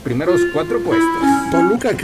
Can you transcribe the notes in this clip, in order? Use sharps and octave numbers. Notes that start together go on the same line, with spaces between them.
F4
E4
C#4
C#4